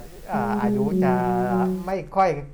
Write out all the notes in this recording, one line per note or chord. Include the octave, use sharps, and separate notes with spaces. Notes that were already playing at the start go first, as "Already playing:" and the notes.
G#3
G#3
F#3
F#3
F#3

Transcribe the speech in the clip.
อ่าอายุจะไม่ค่อย